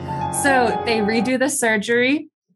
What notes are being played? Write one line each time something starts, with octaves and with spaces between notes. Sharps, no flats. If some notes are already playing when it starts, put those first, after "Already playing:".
Already playing: F#1 F2 C#3 F4
A5
G#5
G5
F#4 F#5
G#4 G#5
G4 G5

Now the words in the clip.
So they redo the surgery.